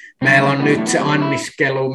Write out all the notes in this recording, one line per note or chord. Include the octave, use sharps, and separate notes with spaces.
G2 D3 F#3 C4
A3
B1 A2 E3 G3 B3
A3
B3
D2 C3 F#3
D4
E4